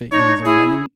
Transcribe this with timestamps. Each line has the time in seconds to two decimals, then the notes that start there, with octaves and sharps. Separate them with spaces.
0.11 D#4 C#5
0.19 D4
0.28 D#4
0.44 E4 G#4